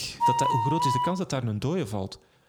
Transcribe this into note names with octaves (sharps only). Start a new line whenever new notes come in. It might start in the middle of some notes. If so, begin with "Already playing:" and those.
A#5
B5
A#5
B5